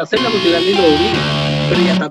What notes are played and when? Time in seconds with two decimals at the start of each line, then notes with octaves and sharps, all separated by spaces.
0.17 F#4 C6
0.73 F4 G5
1.14 D2
1.75 F#3 A3